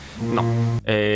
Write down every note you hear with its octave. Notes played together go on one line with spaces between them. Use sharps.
A#2